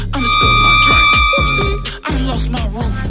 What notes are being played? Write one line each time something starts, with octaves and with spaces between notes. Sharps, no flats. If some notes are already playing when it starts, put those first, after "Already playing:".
D6 D#6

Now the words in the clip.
I done spilled my drink. Whoopsie. I done lost my roof.